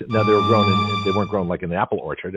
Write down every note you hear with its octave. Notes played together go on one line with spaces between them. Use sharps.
G#2 D6